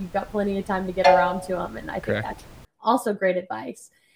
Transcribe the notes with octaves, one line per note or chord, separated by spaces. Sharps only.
C#5 F5 F#5 A5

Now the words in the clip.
You've got plenty of time to get around to them. And I think Correct. that's also great advice.